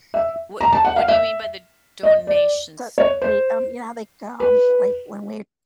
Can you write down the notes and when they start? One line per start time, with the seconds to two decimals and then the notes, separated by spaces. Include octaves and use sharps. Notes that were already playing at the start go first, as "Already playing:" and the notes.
0.14 E5
0.61 A#5
0.73 A5
0.85 F#5
0.96 F5
1.08 E5
2.03 D#5
2.27 D5
2.98 C#5
3.22 C5
4.40 B4